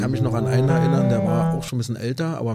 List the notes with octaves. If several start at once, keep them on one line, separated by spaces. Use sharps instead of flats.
A2
C3
E3
G3
E3